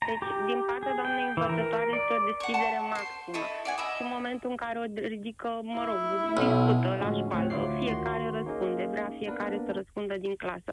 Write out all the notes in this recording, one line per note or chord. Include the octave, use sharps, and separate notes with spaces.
A#5
G4
G#4
G5
E3
A#4
D5
F#5 C#6
F#5 A5 C6 C#6
C5 C6
E4 A4 D#5 C#6
D5 F#5 G#5
D#5 E5 B5 D#6
E4
B1
A2 D3 F3 G#3 C#4 F#4
D2 A2 C4 C5 C#5 F#5
D2 E4 F4 C#5 D6 C7
D#3 F#4 C6
A#3 C#4 D#4 G#4 F5
A#3 B3 D4 A#4 B4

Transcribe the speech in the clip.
Uite. Deci, din partea doamnei învățătoare este o deschidere maximă și în momentul în care o ridică, mă rog, discută la școală, fiecare răspunde, vrea fiecare să răspundă din clasă.